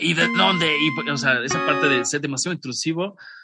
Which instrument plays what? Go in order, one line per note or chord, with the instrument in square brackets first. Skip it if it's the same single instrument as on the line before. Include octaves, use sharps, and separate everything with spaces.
[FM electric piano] A#3 [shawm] C6
[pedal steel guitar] C#4 F#4 [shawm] D#6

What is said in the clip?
¿y de dónde? Y, o sea, esa parte de ser demasiado intrusivo.